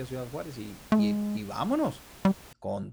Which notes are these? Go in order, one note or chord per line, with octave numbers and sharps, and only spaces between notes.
A3
G#3
G3